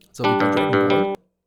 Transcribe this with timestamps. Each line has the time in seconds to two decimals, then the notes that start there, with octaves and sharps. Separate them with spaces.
0.24 G3 D4
0.40 G2
0.57 G3
0.73 G2
0.90 G3